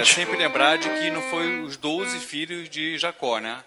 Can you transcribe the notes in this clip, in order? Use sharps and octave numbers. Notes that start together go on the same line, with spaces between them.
E3 A3 C4
D#4
E4
G3 C4 D#4
C4
B3
B3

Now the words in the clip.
É sempre lembrar de que não foi os 12 filhos de Jacó, né?